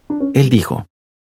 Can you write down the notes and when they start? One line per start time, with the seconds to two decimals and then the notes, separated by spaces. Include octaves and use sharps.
0.10 D4
0.20 C#4
0.43 G3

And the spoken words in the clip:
Él dijo,